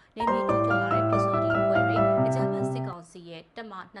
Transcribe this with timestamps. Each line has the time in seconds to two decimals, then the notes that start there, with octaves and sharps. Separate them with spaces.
0.20 A#5
0.27 G3 C5 C6
0.48 A2 D5 D6
0.70 G3 F5 F6
0.91 A2 E5 E6
1.12 G3 D5 D6
1.33 A2 E5 E6
1.50 F6
1.55 G3 E5 E6
1.75 A2 F5 F6
1.96 G3 E5 E6
2.17 C3
2.39 G3
2.59 C3